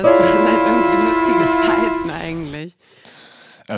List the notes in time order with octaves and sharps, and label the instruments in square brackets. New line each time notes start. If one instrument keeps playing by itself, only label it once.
[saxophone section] E4 F4 [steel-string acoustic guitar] G#4 C#5 D5